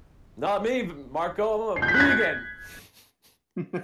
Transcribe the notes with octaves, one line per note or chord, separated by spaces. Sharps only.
C7
G6
B6
F#6
G#6